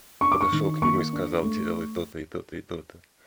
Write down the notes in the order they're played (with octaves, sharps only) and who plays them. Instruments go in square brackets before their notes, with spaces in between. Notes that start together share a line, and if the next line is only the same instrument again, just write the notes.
[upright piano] D4 C#6
D6
C#6
D#3
A#3 C#6
D4
A3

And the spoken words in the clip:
подошел к нему и сказал, делай то-то и то-то и то-то,